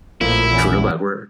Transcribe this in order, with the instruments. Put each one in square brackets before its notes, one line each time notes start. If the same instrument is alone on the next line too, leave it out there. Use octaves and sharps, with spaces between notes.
[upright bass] A#1 [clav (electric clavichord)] A2 F3 A#3 [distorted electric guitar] E4
[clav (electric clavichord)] E2 C#4